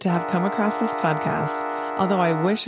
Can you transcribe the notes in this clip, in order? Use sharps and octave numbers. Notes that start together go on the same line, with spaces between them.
D4 F4 G#4 A#4 E5 F#5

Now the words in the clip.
to have come across this podcast, although I wish